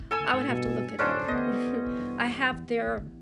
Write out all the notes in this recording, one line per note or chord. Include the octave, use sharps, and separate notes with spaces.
A4 G#5 E6
B2
D#1 C#4 D4 C5
B3 D#5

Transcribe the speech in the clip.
I would have to look it up. I have their